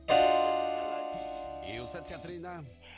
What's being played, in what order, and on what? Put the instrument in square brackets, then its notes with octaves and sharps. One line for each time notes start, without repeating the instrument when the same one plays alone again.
[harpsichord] D4 F4 F#4 C5 D5 D#5